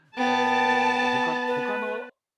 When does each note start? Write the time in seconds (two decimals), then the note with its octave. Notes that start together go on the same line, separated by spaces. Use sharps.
0.18 B3 G5 A5
1.47 B4